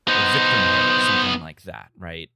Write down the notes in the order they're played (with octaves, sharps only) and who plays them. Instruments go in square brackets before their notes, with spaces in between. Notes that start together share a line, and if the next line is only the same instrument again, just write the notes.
[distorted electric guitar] B3 D#4 [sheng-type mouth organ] C5